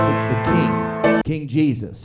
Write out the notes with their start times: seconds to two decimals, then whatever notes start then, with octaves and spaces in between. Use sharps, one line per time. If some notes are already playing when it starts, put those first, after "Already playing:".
Already playing: A2 E3 A3 C5 E5
0.47 E2 E3 A3
1.04 E3 A3 A4 D5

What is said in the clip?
to the King, King Jesus.